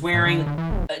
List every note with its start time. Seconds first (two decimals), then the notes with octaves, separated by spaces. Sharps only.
0.14 A2
0.26 D3
0.46 D3
0.58 E3
0.71 D1